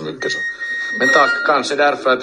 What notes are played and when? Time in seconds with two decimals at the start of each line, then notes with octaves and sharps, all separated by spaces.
0.20 A#6
0.61 A#6
1.01 A#6
1.24 F6